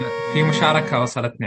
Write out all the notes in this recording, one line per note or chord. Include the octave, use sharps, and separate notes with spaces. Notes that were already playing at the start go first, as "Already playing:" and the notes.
Already playing: A#4 C#5
B2 G3 A#3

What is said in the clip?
في مشاركة وصلتني